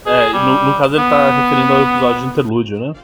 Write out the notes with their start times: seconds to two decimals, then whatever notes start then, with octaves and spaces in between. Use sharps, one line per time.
0.06 G#4
0.33 G3
0.98 B3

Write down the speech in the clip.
É, no, no caso ele tá referindo ao episódio de interlúdio, né?